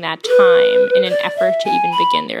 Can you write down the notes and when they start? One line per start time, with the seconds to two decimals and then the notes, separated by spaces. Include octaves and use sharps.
0.24 A4
0.28 B4
1.05 C#5
1.09 D5
1.37 E5
1.65 G#5
1.92 B5